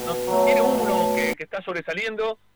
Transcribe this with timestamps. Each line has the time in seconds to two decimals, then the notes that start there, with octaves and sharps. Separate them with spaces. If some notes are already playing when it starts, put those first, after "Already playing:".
Already playing: B2
0.27 F#3 A3
0.73 B2 A5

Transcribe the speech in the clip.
No, tiene uno que, está sobresaliendo